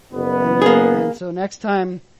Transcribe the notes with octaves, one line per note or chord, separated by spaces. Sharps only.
F#1 B3
A#3 G#4